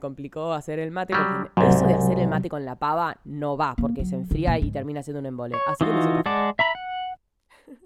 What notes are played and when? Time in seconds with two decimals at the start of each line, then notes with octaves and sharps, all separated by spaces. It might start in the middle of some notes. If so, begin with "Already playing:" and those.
1.12 F#3 G3
1.57 C2 G#2 C3 F#3
3.78 A#3
4.00 F#3
4.31 D3
4.47 A#2
4.62 G#2
5.54 C#5
5.81 E3 D#4 F4 F#4
6.26 G#3 D5 F#5 A5 D6
6.59 E5 A#5 B5
6.75 F#5